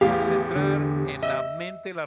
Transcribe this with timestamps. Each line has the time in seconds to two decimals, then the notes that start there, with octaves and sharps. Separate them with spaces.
0.01 A1 E2 G4 F5
0.56 D3
1.23 D#5 E5